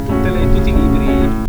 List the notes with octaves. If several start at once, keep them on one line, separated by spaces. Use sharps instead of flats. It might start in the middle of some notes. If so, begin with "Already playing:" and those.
Already playing: C#3
A3 C#4 F#4
C#3
A3 C#4 F#4
C#3
A3 C#4 F#4
C#3
A3 C#4 F#4
A2